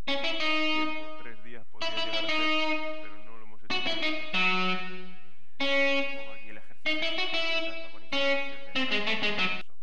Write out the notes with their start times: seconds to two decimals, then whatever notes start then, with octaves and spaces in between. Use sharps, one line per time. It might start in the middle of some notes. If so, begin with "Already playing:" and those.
0.08 C#4
0.24 E4
0.40 D#4
1.82 E4
1.97 E4
2.13 E4
2.29 D#4
3.71 F#4
3.87 E4
4.03 D#4
4.34 F#3
5.61 C#4
6.86 D#4
7.02 E4
7.18 F#4
7.34 E4
8.13 C#4
8.76 C4
8.91 G#3
9.07 A3
9.23 G#3
9.39 F#3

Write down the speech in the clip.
tiempo, tres días podría llegar a ser, pero no lo hemos hecho nunca de tres días. Entonces, un poco aquí el ejercicio es ir completando con información de esa sesión del workshop.